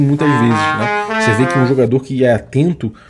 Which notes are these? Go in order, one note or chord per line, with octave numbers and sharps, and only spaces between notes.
D3
D#3
G#3
A3
F3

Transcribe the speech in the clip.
muitas vezes. Né? Você vê que um jogador que é atento